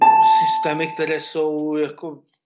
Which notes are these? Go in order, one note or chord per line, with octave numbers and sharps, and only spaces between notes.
A5